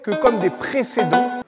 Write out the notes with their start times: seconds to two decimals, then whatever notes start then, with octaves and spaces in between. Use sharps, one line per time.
0.12 D#4
0.26 D4
0.41 B3
0.99 B3
1.13 B3